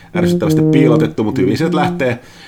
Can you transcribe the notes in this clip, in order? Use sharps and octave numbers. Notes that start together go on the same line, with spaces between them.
F3
D#3
C3
F3